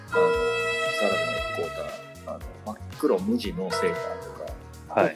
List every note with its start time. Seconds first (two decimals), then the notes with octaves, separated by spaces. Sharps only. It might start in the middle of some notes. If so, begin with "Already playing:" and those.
0.12 A#4 E5 B5 F6
3.70 A#4 B4 E5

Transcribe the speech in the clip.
あの、サラダで買うた、あの、真っ黒無地のセーターとか、はい。